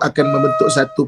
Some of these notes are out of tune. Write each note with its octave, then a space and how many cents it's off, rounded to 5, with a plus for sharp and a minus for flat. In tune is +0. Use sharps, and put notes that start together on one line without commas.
D#5 +30